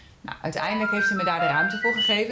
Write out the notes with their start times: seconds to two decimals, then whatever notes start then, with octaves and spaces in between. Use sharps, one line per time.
0.55 D#5
0.70 B5
0.82 F6
0.96 G6
1.16 E6
1.38 F5
1.53 G6
1.68 F#6
1.82 B6
1.97 F#7